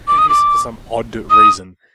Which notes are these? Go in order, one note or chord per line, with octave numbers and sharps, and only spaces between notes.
D6
D#6
D6
D#6